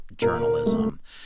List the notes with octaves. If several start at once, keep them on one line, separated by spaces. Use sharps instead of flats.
A#2 A#4
A3